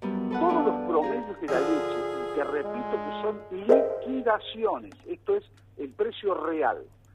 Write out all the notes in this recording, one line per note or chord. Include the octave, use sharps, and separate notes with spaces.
F#2 G3 B3
A4 B4 F#5
F3 B3 D4 E4 F4
G4 G#4 A#5
D3 F3 G#4
G#3
G#4 A#4 C5 D#5 E5 G5